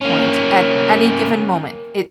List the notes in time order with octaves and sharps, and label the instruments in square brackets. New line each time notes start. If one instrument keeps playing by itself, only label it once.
[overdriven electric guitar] A#3 C#4